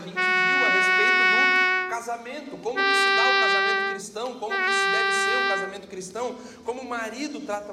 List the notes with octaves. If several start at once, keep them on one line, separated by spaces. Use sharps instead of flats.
F#4
G4
G4
F#4
G4